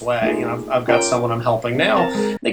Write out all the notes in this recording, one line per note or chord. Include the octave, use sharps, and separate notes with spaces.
A3 A#3 D#4 F4 G#4
G4
C#4 F4 G4 A#4 G5 G#5
C4
C4 A#4 A5 A#5
G#3 A#4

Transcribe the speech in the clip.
way. You know, I've, I've got someone I'm helping now. They